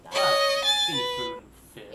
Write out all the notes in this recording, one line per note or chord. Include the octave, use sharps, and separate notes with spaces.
C#5 D#5
G#5 A6
B4